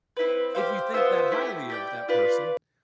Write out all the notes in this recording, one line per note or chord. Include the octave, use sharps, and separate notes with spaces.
C4 E4 B4
G4 C5 F5
B3 F4 C5 E5
A3 E4 G4
G4 D5 G5
F4 B4 D5